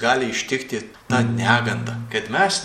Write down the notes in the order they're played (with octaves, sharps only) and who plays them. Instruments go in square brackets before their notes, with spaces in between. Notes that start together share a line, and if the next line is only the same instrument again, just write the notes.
[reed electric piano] A#2